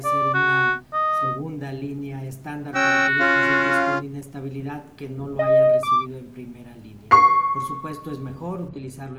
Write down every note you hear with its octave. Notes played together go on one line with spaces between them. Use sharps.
D5
F#4
D#5
C#4 F#4 G5 E6
C#4 F4 F5
D#5
D6
C#6 C7